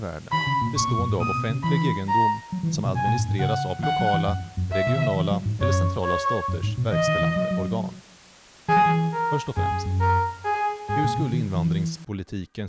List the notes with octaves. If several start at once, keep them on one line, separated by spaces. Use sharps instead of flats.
D#3 B5
C#3
A#2
A#2 C#6
B2
F#2
G#2
A#2 D#6
B2
C#3
E3 B5
A#5
F#3
E3
D#3
B2
B2 G#5
A#2
G#2
G#2
C#3 F#5
E3
D#3 F#5
F#3
E3
F#2
F#2
E5
B2
D#3
C#3
E3
F#3
G#2
F#2 C#5
C#5
F#2
G#2
B2
E3 D#5
D#3
E3
F#3
F#3
E3 G#4
F#3
E3
A#4
F#2 G#4
F#2
F#2
A#4
G#4
G#2 G#4
A#2
C#3
D#3
E3